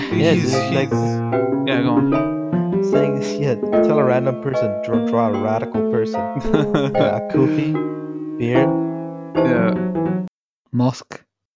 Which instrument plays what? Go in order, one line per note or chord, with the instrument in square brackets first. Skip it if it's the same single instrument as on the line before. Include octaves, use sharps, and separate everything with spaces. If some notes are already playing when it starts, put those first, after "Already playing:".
Already playing: [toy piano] D4 G4
[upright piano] A2
[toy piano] A4 C5 F5 G#5
[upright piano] A#2
[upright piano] C3 [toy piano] C#4 F#4 B4 E5 G5
[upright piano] C#3
C#3
D3
C#3
[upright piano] D#3 [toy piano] A4 C#5 E5 G#5 B5
[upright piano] F3
G3
[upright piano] G#3 [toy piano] D4 G4 B4 E5
[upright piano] G#3
[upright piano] A3 [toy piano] F4 A#4 D#5 G5
[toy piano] B4 D#5 G#5 C#6
[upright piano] A#3
[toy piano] F#4 A#4 D5 G5 C6
[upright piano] A3
[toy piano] A4 C5 F5 A#5
[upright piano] A3
G#3
[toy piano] C5 D#5 G5
[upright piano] D#3
[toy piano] D4 F#4 A#4
[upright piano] E3 [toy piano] C#4 E4 G#4 C5 E5
[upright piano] E3 [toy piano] D#4 G4 C5 E5 A5
[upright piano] F#3
F#3
E3
F#3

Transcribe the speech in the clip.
Yeah, he's, dude, like- he's- yeah go on. Saying yeah, tell a random person draw, draw a radical person. Yeah, a kufi, beard, yeah mosque.